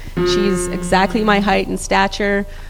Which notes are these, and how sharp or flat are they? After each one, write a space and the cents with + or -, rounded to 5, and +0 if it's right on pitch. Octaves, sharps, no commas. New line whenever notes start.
F3 +35